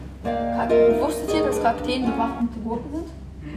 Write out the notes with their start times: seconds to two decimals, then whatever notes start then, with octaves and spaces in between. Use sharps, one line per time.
0.24 G#3 A#3 D5 F5 G5
0.69 F4 A#4 D#5 E5
0.90 D#4
1.27 A2 G#4 D5 D#5
1.52 D4 B4
2.02 C#4 F4 F#5